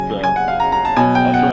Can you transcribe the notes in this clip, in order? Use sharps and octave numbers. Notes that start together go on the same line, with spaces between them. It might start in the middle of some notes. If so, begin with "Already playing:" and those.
Already playing: C#3 F#3 G#5
G#5
F#5
F5
A#5
A#5
A5
B2 F#3 G#5
G5
F#5